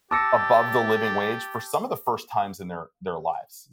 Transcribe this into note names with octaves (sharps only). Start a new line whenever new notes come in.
G4 A5 D6 E6 A6 A#6 C#7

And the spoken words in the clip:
above the living wage for some of the first times in their, their lives.